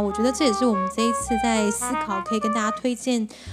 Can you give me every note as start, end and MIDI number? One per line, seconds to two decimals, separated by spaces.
0.10 0.33 68
0.38 0.66 67
0.72 0.88 73
0.98 1.19 73
1.28 1.53 79
1.56 1.73 70
1.81 1.88 59
1.92 2.03 63
2.09 2.20 65
2.27 2.36 75
2.41 2.56 74
2.60 2.75 75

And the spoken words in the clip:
我觉得这也是我们这一次在思考，可以跟大家推荐，